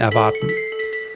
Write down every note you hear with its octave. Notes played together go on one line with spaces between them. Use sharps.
A4 B6
C#7
A4
B6
C7
A4
B6
B6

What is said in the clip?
erwarten?